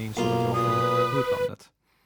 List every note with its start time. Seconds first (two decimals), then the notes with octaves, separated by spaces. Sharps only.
0.17 B1 A#3 F4
0.54 A#2 B4 D#6